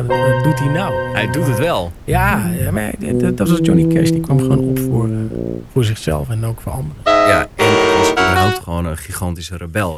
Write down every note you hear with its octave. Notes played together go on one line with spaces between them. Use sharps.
B2 C5 A#5 G6
B1
G#3
F3
G1
B2
E3
C3
A2
A#1
G#2 D#5 E5
A2 D#3 F#3 D#4 G4 A#4
F#2 E4 A#4 C#5 F#5
F#4